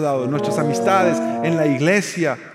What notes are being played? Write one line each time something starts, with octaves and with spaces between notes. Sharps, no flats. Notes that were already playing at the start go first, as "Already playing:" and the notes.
A#2
A#2 G#3
A#3
F#3
A#2
A#3 E4
A#2
E4